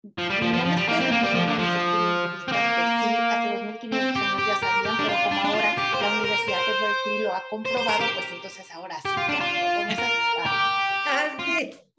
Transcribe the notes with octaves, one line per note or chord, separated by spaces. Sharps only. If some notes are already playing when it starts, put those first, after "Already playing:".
F3
G3
F3
F3
F3
G3
A#3
C4
A#3
G3
F3
D3
F3
C4
A#3
C4
G4
G4
A#4
G4
D4
F4
D4
D4
F4
G4
C5
A#4
A#4
C5
C5
C5
A#4
G4
G4
F4
D4
F4
A#4
G4
F4